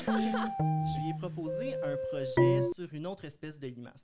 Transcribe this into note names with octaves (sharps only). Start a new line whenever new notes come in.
A3 G5
D#3
C5
C3 F4 C#5